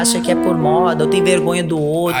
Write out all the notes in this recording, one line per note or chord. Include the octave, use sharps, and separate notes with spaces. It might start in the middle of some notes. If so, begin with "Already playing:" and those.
Already playing: A#3
B3 E4
A#3 F#4
G4